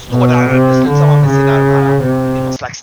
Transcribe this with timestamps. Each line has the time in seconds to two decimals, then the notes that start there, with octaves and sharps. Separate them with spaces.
0.11 B2
0.49 C3
0.87 D3
1.26 C#3
2.02 C3